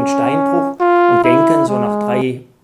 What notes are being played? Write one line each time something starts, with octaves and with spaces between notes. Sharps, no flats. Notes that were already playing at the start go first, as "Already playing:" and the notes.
Already playing: C#4
F4
E4
G#3